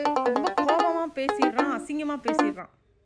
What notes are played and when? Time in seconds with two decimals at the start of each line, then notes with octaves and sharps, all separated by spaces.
0.05 D4
0.16 C4
0.26 B3
0.36 G#3
0.47 G3
0.58 D4 F4
0.69 F4 G#4
0.79 F4 G#4
1.29 G#4
1.42 D#4 G4
1.59 D4 F4
2.28 D#4
2.39 D4 F4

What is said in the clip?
ரொம்ப கோபமாக பேசிடுறான் அசிங்கமாக பேசிடுறான்.